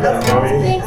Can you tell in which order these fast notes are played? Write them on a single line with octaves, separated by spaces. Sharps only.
B2 A3 G3 G#2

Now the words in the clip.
husband's Bobby.